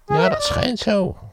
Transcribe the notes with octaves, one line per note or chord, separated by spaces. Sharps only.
G#4
A#4
E5
D#5
D5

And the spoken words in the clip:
Ja, dat schijnt zo.